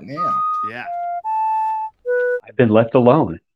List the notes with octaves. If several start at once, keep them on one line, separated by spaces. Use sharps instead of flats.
D#6
F5
A5
B4